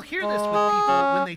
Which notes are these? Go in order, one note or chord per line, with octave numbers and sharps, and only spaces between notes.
G#3
G#4
C#4